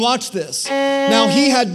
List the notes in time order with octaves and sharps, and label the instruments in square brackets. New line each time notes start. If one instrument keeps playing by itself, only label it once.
[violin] C#4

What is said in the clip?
watch this. Now, he had